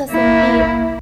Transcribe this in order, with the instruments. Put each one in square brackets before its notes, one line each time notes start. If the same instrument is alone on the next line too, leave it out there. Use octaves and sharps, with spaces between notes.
[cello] A#3 E4